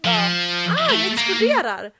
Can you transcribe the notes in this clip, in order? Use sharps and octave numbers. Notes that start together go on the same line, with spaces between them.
F3
A3
A#3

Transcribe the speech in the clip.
Ja. Ah, jag exploderar!